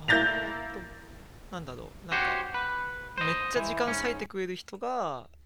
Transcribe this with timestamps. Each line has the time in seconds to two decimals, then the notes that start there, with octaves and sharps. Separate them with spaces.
0.08 A#3 E4 G6 A6 A#6 F7
2.12 F#4 G4 C5 C#5
2.54 B4
3.18 C5 D#5
3.56 E3
3.87 G#2 C#4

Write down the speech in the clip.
あとなんだろうなんかめっちゃ時間割いてくれる人が